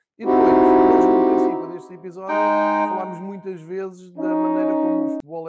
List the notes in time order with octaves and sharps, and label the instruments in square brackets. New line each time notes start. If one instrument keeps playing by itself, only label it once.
[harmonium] C4 D#4 E4 F#4 G4
[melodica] G#3 D#4 G5
[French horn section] C#4 D#4